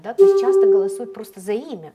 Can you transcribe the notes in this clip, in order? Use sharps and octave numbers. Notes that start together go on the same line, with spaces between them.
G4